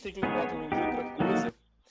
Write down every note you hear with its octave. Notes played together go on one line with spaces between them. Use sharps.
B3 D#4 G#4 C#5
B3 D#4 G4
F#3 A#3 D#4 F#4 A4